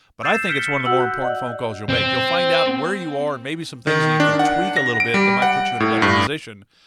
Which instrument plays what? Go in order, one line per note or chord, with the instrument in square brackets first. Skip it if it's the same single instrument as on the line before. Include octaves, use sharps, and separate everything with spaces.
[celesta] E6 G6 A6 C7 E7
F6 G6 B6 C#7 G7
F#4 F#5 E6 F#7
F#6 G6
D5 D#5 F#5
[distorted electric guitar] C4
[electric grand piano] D#3
D4
F#5
A#6
D7
G3
F#5
A2
G2